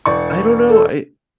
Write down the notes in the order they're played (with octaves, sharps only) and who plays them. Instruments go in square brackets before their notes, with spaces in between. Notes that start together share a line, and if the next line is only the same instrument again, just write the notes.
[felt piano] E1 D5 C#6
[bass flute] A4